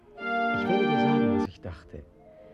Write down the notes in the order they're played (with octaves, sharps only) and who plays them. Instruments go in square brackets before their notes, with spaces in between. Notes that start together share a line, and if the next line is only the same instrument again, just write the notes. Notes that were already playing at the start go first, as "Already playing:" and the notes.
[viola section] G3 A#3 D4 F5
G5